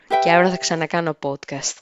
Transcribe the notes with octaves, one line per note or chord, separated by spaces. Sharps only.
G4 B4 E5 G5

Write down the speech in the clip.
Και αύριο θα ξανακάνω podcast.